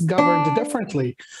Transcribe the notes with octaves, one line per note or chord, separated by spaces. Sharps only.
D4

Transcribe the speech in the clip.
governed differently.